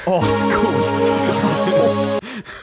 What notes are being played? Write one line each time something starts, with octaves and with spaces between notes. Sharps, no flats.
G#2 G#3 C#4 A#4
C#5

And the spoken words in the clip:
ascoolt.